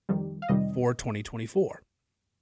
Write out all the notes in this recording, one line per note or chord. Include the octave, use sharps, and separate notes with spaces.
F2 D#3 G3
F5
F2 C3 D#3 G3 D#5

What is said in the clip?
for 2024?